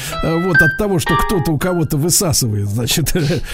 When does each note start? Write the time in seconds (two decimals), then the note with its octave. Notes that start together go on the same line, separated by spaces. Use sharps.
0.12 E5
0.54 G6
1.06 G4 G#4 A#5 D6
1.62 F6